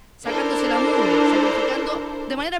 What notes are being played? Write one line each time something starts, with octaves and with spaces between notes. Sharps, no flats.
D4 E4 A4 A#4 C5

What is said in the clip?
sacándose la mugre, sacrificando de manera